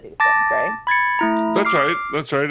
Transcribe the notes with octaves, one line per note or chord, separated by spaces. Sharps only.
A5 D6 A6 A#6
B5 G#6 A6 C#7
A3 E4 A#5
D6 F6 C7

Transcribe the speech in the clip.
these things, right? That's right. That's right.